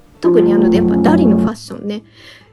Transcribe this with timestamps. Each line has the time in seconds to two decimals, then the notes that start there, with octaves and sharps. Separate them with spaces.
0.24 F3
0.41 A3
0.58 A3
0.74 F#2
0.90 C#4
1.07 F#2
1.24 A3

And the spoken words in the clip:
特にあの、やっぱダリのファッションね、